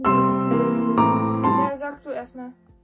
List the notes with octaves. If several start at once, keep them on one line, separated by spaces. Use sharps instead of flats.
C3 G3 C4 C6 E6
E3 A#3
A2 E3 A3 C4 A#5 D6
A2 G3 C4 A5 C6